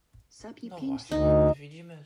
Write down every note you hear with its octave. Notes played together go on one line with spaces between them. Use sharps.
D2 D#4